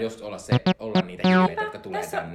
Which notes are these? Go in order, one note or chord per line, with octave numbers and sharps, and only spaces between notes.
B2
F#3
F#3
F#3